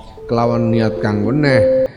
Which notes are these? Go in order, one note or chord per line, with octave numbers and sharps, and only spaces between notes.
A4
C5
A4
F4
C4
C5